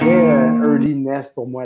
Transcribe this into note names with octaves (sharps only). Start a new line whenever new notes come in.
D#3 A#3